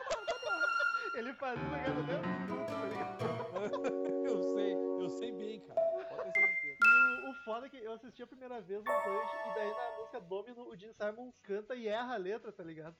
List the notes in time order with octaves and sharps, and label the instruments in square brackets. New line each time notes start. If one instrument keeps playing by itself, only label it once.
[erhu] F6
[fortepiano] D#2
D3
F3
F#2
[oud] G#3 E4
C#4 D4 A4
G3 F#4
B2 E3 A#3
[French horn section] C#4 F#4 A#4 C#5
[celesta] E5
C7
[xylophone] F6 E7
[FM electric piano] D5 E5 A5 A#5 C#6 A6